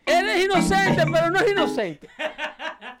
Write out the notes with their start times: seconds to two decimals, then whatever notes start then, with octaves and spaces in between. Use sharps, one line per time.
0.07 C4 F4
0.54 F3 G#3 A3 D4 E4
0.86 D3 A#3 C#5 D5 A#5
1.07 E4
1.57 C4 D#4 G#4 A4 G#5